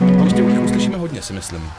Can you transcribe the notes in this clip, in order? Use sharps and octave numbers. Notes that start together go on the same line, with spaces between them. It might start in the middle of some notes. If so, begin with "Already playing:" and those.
Already playing: C#3 F#3 B3
B2 G#3 B3